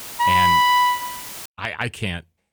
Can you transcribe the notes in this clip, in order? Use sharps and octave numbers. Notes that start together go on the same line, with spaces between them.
B5